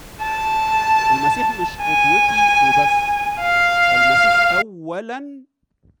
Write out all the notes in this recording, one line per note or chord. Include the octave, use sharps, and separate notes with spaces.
A5
G#5
F5